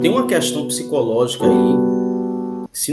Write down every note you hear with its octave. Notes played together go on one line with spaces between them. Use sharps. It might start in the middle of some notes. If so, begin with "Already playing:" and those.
Already playing: B3 F#4 B4
G3 B3 F#4 A4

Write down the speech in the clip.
tem uma questão psicológica aí, se